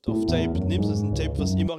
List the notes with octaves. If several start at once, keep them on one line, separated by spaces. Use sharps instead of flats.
A2
E2
F#2
G#2
C#2
F#2